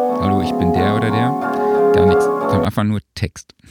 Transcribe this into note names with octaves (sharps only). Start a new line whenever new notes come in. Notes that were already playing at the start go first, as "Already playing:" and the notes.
Already playing: B3 D4 B4 D5 F#5 G#5
D3 F#3 A3
C#3 F3 G#3
F3 A3 F4 F#5
F#3 C#4 F4
C#3 G#3 C#4 F4 F5
C#3 F3 G#3
D3 G#3 C#4 F5
C#5
B2 A3 C#4 C#5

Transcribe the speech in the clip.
hallo, ich bin der oder der. Gar nichts. Kam einfach nur Text.